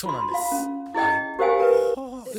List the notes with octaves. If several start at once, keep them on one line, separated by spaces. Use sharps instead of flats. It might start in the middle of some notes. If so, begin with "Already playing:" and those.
F4 C6
F4 F5
C#4
E4 G#4 D#5 G5
G4 A#4 C5 F5 G5 G#5
A#4 B4